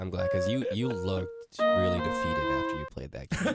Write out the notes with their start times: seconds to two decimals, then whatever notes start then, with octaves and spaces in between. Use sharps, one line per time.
0.17 C#5
0.80 A#4
1.59 A#3 D#5
2.00 C5
2.41 E4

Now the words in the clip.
I'm glad because you you looked really defeated after you played that game.